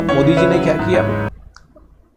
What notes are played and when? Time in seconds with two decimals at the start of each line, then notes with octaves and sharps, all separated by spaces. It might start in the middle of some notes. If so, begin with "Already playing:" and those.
Already playing: E3
0.09 C#4 C#5
0.23 C#3
0.37 E4 B4 E5
0.50 F#3
0.65 E4
0.79 G#2
0.94 G#2 C#5
1.09 G#3